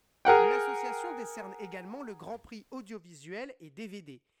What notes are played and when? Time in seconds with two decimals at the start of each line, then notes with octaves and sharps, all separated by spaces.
0.25 G#4 A#4 F#5 G5